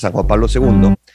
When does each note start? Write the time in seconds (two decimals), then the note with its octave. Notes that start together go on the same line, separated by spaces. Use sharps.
0.23 G1
0.58 G2 G3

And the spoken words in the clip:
San Juan Pablo II,